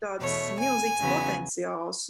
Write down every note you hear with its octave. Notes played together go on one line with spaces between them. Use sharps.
E2 B2 A3 C#5
G#5
E2 C#3 F#3 B3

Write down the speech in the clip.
tāds milzīgs potenciāls,